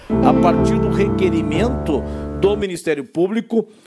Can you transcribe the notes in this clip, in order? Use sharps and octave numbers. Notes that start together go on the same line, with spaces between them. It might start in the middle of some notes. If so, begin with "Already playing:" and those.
C2 C3 E3 A3
C4
A3
C2 C3 E3
G2 E3
D2 D3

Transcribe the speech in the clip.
a partir do requerimento do Ministério Público